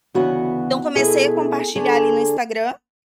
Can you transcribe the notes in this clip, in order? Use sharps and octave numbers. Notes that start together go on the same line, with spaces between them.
D2 C#3 E3 B3 F#4 F#5
B2 A3 E4 G#4 G#5
D3 A3 D4 G#4 G#5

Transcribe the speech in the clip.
Então comecei a compartilhar ali no Instagram